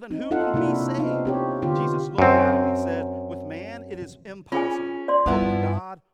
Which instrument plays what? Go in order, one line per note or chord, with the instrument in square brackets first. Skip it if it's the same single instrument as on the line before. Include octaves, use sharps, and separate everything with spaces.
[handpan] C4 D#4
D#4 F4 A4 F5 F#5
C3 A#3 D4 E4 F#4
B3 C4 D#4 F4 F5
C4 G4 C#5
D3 B3 F4 G4
[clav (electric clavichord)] F#2 C4
[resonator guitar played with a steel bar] C#4 [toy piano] F4 G#4 G#5
[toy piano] D5 C6
[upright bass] G2 [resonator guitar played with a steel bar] F3 B3 E4